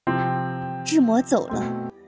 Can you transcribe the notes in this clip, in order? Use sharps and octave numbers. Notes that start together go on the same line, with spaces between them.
C3 F3 C4
B2 A3 C4